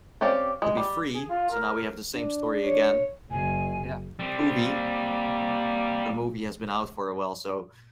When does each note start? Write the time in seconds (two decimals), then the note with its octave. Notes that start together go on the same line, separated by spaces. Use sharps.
0.21 C4 C#4 G4 D5 F5
0.62 G#3
0.77 G3
1.13 G#4
1.29 F4
1.51 A#4
2.13 D4
2.64 C#5
3.31 F#1 G#5
4.19 G3 C4
4.54 A#3